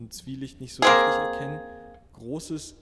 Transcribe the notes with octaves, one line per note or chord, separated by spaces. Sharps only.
A#3 C4 G#4